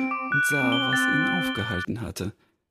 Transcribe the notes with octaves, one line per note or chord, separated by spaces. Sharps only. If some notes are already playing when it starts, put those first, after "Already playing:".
Already playing: C4 D7
D6
F#6
D7
C4
C#4 G7
C4
C4 A6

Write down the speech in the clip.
und sah, was ihn aufgehalten hatte.